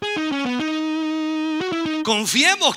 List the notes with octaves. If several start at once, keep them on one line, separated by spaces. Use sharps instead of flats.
G#4
D#4
C#4
B3
D#4
F#4
E4
D#4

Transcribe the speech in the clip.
Confiemos